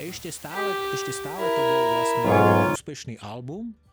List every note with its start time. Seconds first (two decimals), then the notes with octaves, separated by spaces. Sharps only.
0.51 G4
1.36 E4 A#4
2.24 B1 G#2 F4 C#5